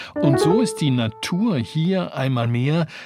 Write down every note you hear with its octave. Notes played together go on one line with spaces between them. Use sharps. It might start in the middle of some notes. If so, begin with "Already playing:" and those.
D4
E4
F#4
G#4
A4